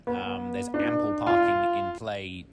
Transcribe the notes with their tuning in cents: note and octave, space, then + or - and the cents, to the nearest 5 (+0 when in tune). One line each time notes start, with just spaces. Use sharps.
B3 -35
D4 +35
F4 -10